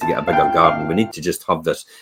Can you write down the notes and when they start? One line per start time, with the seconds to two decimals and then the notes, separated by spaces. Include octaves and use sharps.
0.01 A5
0.27 F5
0.33 G5
0.64 F5